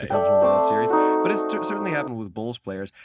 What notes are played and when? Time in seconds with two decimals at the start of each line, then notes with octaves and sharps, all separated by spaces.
0.10 A4 D5 E5 G5
0.42 A3 C4 C5 D6
0.90 D#4 F#4